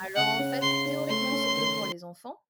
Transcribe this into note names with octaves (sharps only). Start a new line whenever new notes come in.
C#3 F#5
C#4
C#3 C6
C#4
A3 C6
C#4
D#3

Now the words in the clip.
Alors en fait, théoriquement, c'est que pour les enfants.